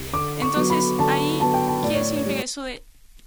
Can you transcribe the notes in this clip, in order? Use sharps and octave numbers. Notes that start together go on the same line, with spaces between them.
D3 D6
C#6
F#3 B3
B5
D3 A5
F#3 B3 A5
G5
A5
A2 D5
C#5
C#5
G3